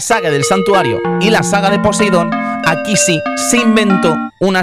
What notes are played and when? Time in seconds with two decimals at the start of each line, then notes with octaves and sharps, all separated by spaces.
0.11 A#4
0.43 A#4
0.74 F4
1.05 F3
1.37 F3
1.69 A3
1.99 A3
2.32 C4
2.64 D5
2.94 D5
3.26 C4
3.57 A#3
3.90 D4